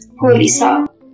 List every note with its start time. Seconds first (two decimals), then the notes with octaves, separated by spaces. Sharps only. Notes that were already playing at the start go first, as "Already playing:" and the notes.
0.20 A#2
0.37 B2
0.53 C#4
0.69 D4